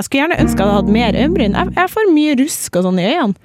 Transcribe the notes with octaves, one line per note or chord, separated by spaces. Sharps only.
B1 D#3 A#3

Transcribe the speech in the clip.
Jeg skulle gjerne ønske jeg hadde hatt mer øyenbryn. Jeg, jeg får mye rusk og sånn i øynene.